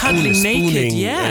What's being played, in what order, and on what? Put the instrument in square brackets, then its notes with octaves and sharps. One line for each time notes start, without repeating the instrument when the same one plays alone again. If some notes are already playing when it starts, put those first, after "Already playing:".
[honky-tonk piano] D#7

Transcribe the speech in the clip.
Cuddling naked, spooning, yeah.